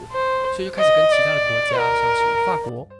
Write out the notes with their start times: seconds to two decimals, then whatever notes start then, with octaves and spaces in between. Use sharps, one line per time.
0.12 C5
0.79 D#5
1.12 D5
1.79 A#4